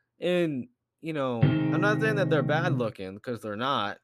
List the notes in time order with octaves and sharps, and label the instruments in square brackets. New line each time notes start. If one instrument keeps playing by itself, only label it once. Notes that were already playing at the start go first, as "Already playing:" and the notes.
[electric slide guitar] C3 D#3 G#3 C4 D#4 G4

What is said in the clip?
And you know, I'm not saying that they're bad looking because they're not.